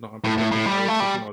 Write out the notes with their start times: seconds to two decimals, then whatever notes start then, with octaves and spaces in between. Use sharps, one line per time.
0.24 A2
0.38 A2
0.52 A2
0.66 G3
0.88 A3
1.00 G3